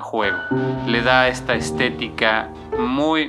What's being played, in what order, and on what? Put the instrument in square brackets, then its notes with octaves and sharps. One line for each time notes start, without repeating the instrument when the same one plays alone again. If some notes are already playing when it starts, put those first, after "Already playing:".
[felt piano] F#6
C3
D#2
A4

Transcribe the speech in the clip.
juego le da esta estética muy,